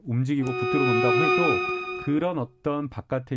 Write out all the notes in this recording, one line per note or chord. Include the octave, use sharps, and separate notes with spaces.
F#4 D#6